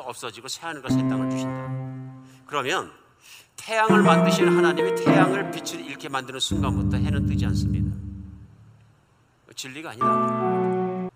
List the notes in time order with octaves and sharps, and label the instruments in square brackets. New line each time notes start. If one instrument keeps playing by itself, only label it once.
[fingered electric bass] C3 C4
[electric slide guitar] G3 F4
F3 A#4 E5
F4
A#4
D3 E3 C4 E4 F4
[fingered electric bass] D1 G2
[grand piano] B2 A3 [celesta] D6
[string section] F#3 [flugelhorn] F#4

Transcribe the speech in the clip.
없어지고 새하늘과 새 땅을 주신다. 그러면 태양을 만드신 하나님이 태양을 빛을 잃게 만드는 순간부터 해는 뜨지 않습니다. 진리가 아니다 그런 얘기입니다.